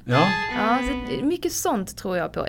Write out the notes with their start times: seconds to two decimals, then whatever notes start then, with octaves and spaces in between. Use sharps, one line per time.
0.11 G#4 A5
0.51 B3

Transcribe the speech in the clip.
Ja. ja mycket sånt tror jag på.